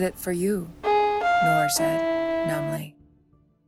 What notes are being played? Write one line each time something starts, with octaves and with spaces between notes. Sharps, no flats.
G#4
F5
E4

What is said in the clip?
it for you, Nor said, numbly.